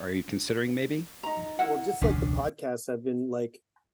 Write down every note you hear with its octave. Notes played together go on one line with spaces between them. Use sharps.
D#4 A#5
E4 A#4 F#5
E1 C#2 C#4 D4